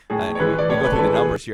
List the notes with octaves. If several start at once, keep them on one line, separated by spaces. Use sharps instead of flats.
A2 G#4
C#5
E3 G#3 B4
D5
A2 C#5
B4
A4
E3 G#3 B4
G#4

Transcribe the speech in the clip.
and we we go through the numbers here.